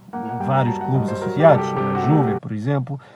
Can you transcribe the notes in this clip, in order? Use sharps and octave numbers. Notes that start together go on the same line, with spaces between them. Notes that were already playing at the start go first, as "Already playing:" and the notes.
A#3 F#5
F#5
G2 G5
A#5
F#3 A5
F#5
G2 D#5
C5
F#3 A#4
G4
C2 A4
G4
C3 G4
F#4
A3
G4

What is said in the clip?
vários clubes associados, a Juve, por exemplo,